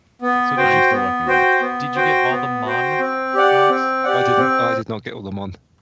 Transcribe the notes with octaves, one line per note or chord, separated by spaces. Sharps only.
B3
F#4 C5 G5
B3
F#4 C5 G5
B3
F#4 C5 G5
B3
F#4 C5 G5
C4
G4 D5 F#5
C4
G4 D5 F#5
C4